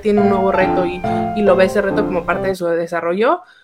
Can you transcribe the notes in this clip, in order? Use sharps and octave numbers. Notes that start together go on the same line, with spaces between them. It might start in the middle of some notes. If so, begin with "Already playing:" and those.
A2 G3 F5
A5
F2 D3 F3 G5
A2 F3 F5
A2 G3 C5
F2 D3 F3
C3 G3 D5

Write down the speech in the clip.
tiene un nuevo reto y, y, lo ve ese reto como parte de su desarrollo,